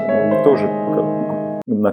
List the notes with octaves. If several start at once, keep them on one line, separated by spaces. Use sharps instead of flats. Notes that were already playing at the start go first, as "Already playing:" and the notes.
Already playing: G#3 E5
C#5
D#3
C5
G#3 D#5
D#3
G#3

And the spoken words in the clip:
ну, никто же на